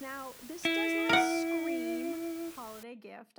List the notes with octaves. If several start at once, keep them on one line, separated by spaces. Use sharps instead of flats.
E4
A#4 F#5